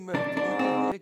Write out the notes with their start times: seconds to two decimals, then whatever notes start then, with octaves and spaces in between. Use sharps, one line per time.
0.15 D4
0.36 G#2 D4
0.59 C4